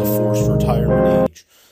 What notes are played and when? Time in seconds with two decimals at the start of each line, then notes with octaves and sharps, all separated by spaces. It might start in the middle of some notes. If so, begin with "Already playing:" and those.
Already playing: A#2 G#3 D#4 G#4 C5
0.40 C2 C3 D#3 G#3
0.88 F3 G#3 C4 F#4 C5